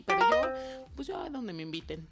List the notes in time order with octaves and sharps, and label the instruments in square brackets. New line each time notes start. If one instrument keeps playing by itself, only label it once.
[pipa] G4
A#4
D#5
C4